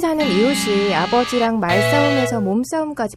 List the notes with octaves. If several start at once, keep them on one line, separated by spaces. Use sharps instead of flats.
F#3 G#3 C#4 G#4 D5
A#2 C#4 B4 E5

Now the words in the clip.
사는 이웃이 아버지랑 말싸움에서 몸싸움까지